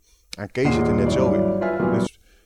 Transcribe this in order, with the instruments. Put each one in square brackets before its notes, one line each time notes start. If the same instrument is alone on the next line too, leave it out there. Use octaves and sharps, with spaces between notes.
[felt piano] D#2 A#2 G#4 D#5 F#5 C7
G#1 G2 F#3 E4 C#5 D5
F4 B4 E5 G#5 F6
A#2 E3 F#3 G3 A#3 B3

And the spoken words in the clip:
En Kees zit er net zo in. Dus